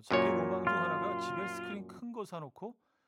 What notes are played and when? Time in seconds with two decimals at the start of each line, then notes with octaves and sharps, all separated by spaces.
0.11 F#2 A#2 C#5
0.67 F4